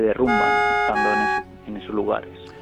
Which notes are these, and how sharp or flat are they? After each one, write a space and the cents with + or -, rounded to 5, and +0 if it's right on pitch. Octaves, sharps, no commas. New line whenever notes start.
G#4 +0 F5 +45
F#4 +45 G#5 +0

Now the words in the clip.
derrumban estando en, en esos lugares.